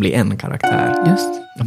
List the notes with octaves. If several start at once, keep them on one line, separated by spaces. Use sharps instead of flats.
D4 F4 F#5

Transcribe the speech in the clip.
bli en karaktär. Just. Att